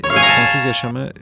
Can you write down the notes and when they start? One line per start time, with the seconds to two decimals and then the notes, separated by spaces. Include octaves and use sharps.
0.03 C#5
0.10 F5
0.16 G#5
0.22 A#5
0.29 A5